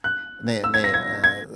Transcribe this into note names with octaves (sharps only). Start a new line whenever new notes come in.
F#6
E6
G#6
A#6
G#6
G#6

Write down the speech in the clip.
ne, ne